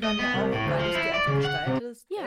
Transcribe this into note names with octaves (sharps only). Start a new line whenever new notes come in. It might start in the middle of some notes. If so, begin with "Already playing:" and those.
D#5
B3
C2
A2
D2
F3
E4
D5
C#3
F#5
C3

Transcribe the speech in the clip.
dann ja auch, weil du es dir einfach gestaltest, Ja.